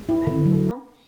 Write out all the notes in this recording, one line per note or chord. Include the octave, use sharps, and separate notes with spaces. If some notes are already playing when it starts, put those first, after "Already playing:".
E4
D3
F#3